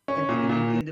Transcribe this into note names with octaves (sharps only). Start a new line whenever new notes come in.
C#4
A#2
A#2